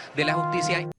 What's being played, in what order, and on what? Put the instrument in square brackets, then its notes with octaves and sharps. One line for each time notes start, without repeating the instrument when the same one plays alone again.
[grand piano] D#3 [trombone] F4
[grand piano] D#3
F3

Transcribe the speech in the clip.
de la justicia.